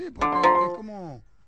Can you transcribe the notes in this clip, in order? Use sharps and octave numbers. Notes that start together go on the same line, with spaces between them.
D3 D6
C6
F3 A#5
C6